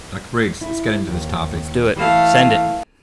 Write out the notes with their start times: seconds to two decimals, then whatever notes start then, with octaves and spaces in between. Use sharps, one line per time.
0.61 E4
1.08 D#2
1.96 E3 A3 F5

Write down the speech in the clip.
Dr. Briggs, let's get into this topic. Let's do it. Send it.